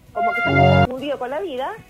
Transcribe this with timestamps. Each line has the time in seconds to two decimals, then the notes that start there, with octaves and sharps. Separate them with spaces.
0.15 F5
0.44 F#2 C#3 F#3